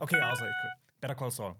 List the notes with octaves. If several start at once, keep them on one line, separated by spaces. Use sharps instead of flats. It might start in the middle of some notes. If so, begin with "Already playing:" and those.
F#5
F#4
B4
F#5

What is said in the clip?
Okay, außer ich. Better Call Saul.